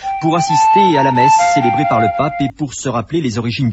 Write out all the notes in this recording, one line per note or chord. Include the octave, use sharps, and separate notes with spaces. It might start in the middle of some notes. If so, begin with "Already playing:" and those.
G5
G5
A5
A#5
A5
F5
G5
F5
F5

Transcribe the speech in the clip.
pour assister à la messe célébrée par le pape et pour se rappeler les origines